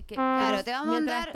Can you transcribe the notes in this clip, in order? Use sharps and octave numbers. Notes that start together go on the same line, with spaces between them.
C4